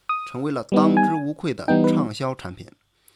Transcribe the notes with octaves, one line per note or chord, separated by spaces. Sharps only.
D#6
G3 B3 D#4
G#5
E3 G3 B3 D#4 G5
B4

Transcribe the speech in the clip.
成为了当之无愧的畅销产品。